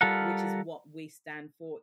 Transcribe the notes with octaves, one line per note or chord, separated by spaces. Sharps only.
G3 F4 A4 A#4 F#5